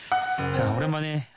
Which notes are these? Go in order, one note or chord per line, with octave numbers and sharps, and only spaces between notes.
F#5
F#1
C4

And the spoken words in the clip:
자, 오랜만에